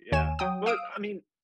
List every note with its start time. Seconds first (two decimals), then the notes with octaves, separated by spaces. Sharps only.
0.12 D#2 C#5 G#5 E7
0.39 F#3 G5 D#6
0.66 F5 D#6 E6 D7